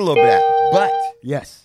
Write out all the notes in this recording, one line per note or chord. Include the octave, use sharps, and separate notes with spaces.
A#4 G5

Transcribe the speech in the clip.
little bit of that. But Yes.